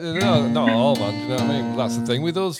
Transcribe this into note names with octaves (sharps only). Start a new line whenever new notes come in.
A#2
D4
A#2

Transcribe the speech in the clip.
no, no, not at all, man. Do you know what I mean? That's the thing with us.